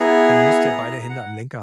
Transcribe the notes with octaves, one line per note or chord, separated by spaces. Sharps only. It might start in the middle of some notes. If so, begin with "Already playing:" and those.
Already playing: B3 E4 G#4 A#5
F#5